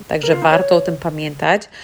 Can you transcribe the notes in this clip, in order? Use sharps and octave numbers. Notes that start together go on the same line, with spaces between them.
A#4
F4
D#4
C#5